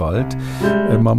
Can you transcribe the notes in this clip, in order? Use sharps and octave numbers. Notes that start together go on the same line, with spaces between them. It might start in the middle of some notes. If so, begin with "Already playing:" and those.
C2
G3 G#3 E5 G6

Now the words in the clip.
Wald. Man